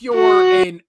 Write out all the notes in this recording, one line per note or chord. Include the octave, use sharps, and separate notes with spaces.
F#4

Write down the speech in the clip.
you're an